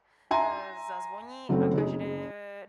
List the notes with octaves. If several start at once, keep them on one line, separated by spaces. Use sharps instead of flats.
E5 G#5 A#5 C6
F#1 F#3 A3 C4
F#1 D#4 G#4